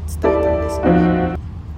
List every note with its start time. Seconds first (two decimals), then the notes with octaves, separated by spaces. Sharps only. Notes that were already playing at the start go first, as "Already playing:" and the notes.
0.24 E4 G4 A4 D5
0.83 F3 C4 D#4 F#4